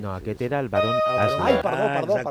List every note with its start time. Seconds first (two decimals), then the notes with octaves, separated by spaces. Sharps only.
0.75 D#5
1.46 E3 C#4 G4 F5 F#5